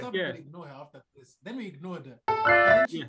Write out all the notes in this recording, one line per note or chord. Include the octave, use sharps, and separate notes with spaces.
A4
F4 D5 E6 F#6 C7
E5 A6